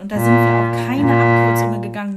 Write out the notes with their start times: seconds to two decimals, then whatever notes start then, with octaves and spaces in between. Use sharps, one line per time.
0.16 A#2
1.00 A#2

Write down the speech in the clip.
Und da sind wir auch keine Abkürzungen gegangen.